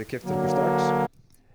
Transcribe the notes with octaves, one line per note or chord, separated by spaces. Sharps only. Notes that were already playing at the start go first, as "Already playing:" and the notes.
D3 F#3 A#3